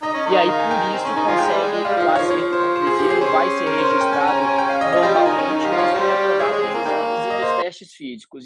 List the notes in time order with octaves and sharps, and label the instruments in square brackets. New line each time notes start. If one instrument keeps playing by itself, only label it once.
[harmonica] D#4 [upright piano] D#5
[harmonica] C#4
D#3 D#4
[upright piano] F5
G#5
G5
G#5
[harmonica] C4
[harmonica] C#4 [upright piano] G#5
[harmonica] D#3 D#4 [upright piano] G#5
[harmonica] F3 F4 [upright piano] G#5
[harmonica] G#3 [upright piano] G5
[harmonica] G3
G#3
G#3
[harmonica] G3 [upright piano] F5
[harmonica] F3 [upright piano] F5
[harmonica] D#3
[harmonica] F3 [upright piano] C#5
[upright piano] C#5
C5
C5
G#4
G4
[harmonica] C4 [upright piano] G#4
[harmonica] C#4 [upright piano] C5
[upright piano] A#4
C5
A#4
G5
G#5
A#5
G#5
G5
F5
D#5
[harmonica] F4 [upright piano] D#5
[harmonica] G3 G4 [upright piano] G5
[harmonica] F3 F4
[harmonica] D#3 D#4 [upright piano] G#5
[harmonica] C#4
[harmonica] D#3 D#4 [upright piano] G#5
[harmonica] G4 [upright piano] F5
[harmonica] F3 F4
[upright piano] C#5
[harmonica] G3 G4 [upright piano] C5
[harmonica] G#3 G#4 [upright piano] C#5
[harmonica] G#3 G#4
[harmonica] C4 [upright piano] G#5
[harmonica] A#3
[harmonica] D#3 G3 A#3 [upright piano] G5
[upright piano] D#5
C5